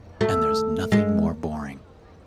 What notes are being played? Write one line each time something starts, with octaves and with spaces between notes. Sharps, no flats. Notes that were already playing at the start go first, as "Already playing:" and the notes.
A3
G#3